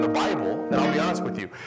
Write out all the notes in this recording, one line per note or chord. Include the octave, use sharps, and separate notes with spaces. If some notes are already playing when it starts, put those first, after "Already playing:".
Already playing: A#3 D#4 A#4
F#3 A3 D#4 A#4 F5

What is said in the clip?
the Bible, and I'll be honest with you,